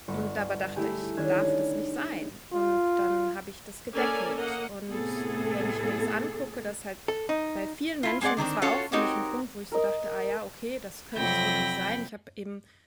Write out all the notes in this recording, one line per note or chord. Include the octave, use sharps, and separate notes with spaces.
G1 C#6
A3 E4 G4 G#4
D#3 C#4 D4 G#6
F4
A#3 C#4 A4 A#4 D5 G#5
A#3 D#5 F#5
A2 C3 B3 G#4 A4
A4
D#4
E4 F4
G#3 C4 G#4 D5 F#5
D3 D#3 C4 D4
C#4 F4 F#4 A4 C#5
C4 D#4 F#4 G4 A#4 C#5
A#4 D#5
F2 C3 F#3 G5 B5 A#6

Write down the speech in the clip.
Und dabei dachte ich, darf das nicht sein. Und dann habe ich das gedeckelt. Und wenn ich mir das angucke, dass halt bei vielen Menschen, das war auch für mich ein Punkt, wo ich so dachte, ah ja, okay, das könnte es wirklich sein. Ich habe eben